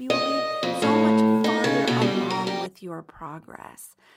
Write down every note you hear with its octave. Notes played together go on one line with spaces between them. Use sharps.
D#5
F2
A2
D#4
C#3
B2
G3
A#4
G4